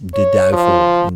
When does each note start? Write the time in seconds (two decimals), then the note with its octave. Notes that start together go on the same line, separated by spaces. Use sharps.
0.13 C#5
0.52 F3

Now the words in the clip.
de duivel in